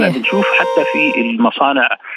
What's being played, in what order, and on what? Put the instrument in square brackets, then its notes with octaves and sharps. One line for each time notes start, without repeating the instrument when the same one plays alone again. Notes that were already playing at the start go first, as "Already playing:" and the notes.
[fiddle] A#4 C5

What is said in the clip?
إحنا بنشوف حتى في المصانع